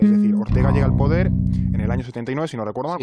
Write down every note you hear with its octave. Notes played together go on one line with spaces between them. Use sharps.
G#3
F#1 B1